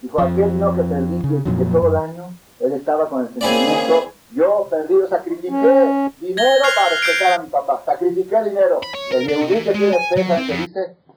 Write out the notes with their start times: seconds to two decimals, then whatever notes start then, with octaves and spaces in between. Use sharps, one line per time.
0.18 F2 F3
1.24 C#3
1.45 F2 A#2 F3 F#3
1.82 F#2
3.41 A#3 C4 C#4 E4 G#4 D5
5.50 C#4
6.37 G#6 A#6 G7
6.63 F6 F#6 G#6 C7 F7
7.02 F6 G6 C7 D7
8.83 B5
8.95 C#5
9.12 A#4
9.29 D4
9.41 C3
9.56 E3
9.74 G#3
9.93 G#5
10.17 F#3
10.37 C4
10.49 F2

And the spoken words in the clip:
Dijo, aquel dinero que perdí quiere decir que todo el año él estaba con el sentimiento, yo perdí, yo sacrifiqué dinero para respetar a mi papá. Sacrifiqué dinero. El Yehudí que tiene fe, ¿saben qué dice?